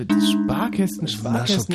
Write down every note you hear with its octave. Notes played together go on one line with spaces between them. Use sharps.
G#3 D4 D#4